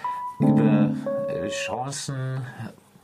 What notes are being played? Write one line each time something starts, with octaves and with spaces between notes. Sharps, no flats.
B5
D3 G#3 A3 C4 D4
C#5